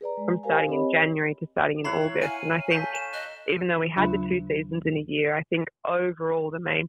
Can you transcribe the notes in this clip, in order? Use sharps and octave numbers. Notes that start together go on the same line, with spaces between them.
G#4 B4 D5 A#5
G#3
G4 A#4 C5 F5 G#5
C4 G4 C#5 D#5 B5
E4 C#5 F#5 A#5 C7 F#7
F5 G#5 D#7
A4 F5 C#6 G6 B6
E7
D#5 F#6
D#2 C#3 F#3 D4 F4 B5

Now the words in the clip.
from starting in January to starting in August. And I think even though we had the two seasons in a year, I think overall the main